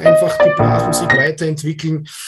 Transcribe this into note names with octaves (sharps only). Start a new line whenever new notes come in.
D#5
D5
A#1
A#6